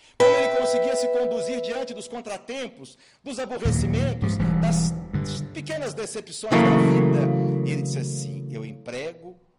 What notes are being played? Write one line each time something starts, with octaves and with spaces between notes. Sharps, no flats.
B4 E5 G5
D#2 A#2 F#3
G#2 F3
E1 E3 G3
G2 D3
C#3 E3 F#3 A3 A#3